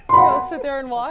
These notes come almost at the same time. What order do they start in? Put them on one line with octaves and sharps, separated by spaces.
C6 B5 F#5